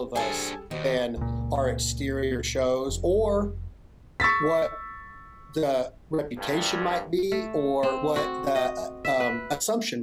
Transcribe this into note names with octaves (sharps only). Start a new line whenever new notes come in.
G3 D4 G#4 A4 C5 G#5 A5
D#2 G3 F#4 C5 D#5
C#2 A#2
F1
C#6 E6 A6 B6
C2 G2
A3
C4
F#4
D#5
E5
B4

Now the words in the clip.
of us than our exterior shows or what the reputation might be or what the um, assumption